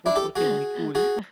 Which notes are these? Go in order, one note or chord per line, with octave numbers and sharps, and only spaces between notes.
D4 E4
G4 A4
F#4 G#4
F#4 G#4